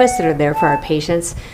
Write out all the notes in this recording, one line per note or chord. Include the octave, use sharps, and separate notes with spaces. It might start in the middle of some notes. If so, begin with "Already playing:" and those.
Already playing: F#5
A5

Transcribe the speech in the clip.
us that are there for our patients,